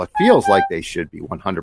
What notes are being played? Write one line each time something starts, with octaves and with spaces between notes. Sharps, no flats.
G#5
G5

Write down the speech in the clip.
It feels like they should be 100.